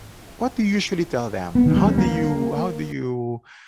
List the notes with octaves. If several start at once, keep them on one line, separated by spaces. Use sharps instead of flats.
B3
D#3
G3
C#4
A#3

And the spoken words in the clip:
what do you usually tell them? How do you how do you